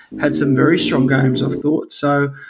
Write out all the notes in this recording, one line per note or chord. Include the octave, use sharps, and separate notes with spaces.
G#1
D#2
C3
D#3
A#1
B2
F#1
C3
A#1
F2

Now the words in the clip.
had some very strong games. I thought so.